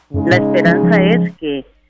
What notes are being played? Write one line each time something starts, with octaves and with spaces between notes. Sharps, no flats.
F#2 C#3 G#3 D#4
A#2
F3
F3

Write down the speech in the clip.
la esperanza es que